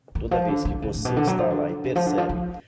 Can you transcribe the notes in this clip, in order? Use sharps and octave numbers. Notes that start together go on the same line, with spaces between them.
D3
F3
D3
D3
C#3
A2
B2
D3
F#3
F3
D3
C#3
F3
D3
F3
F3